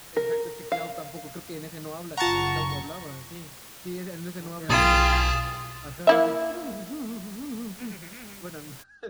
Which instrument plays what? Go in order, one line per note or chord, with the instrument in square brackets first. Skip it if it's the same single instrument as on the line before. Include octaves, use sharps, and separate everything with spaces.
[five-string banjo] A#4
F5
[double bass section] F#1 C#3 [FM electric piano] F4 F#5 [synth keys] A5 A#5 [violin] C#6
[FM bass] B1 [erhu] F4 [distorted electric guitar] G#4 G5 [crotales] D#6 A6 E7
[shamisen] A#3 E4 E5